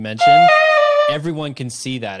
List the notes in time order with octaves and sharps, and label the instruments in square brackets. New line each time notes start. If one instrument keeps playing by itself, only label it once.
[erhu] F5
D#5
D5